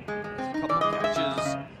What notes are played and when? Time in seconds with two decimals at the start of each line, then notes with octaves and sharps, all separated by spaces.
0.08 G#3
0.24 G#3
0.38 C4
0.54 D#4
0.69 E3 D5
0.81 D#5
0.84 G#3
0.93 D#5
1.00 G#3 E5
1.16 C#3 E5
1.31 F#2
1.38 D#5
1.45 C#3